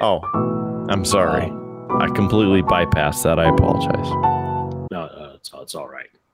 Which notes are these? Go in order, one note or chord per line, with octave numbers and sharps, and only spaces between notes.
D6
B1 A2 E3 C#6 E6
C#6 E6
C#2 B2 F#3 B5 D6
A5 C#6
F#1 F#2 C#3 E3 G5 B5
B5
F#5 A5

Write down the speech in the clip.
Oh, I'm sorry. Um, I completely bypassed that. I apologize. no, uh, it's it's all right.